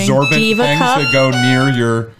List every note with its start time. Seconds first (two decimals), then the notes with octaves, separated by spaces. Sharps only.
0.22 E6
0.62 A5
0.99 F6
1.33 F#5